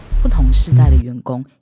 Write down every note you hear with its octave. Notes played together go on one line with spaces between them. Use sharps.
D1
G1
B2
C#2